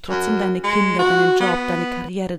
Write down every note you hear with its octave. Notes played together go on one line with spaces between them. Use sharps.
F#2
G#3
F#4
B3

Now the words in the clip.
trotzdem deine Kinder, deinen Job, deine Karriere,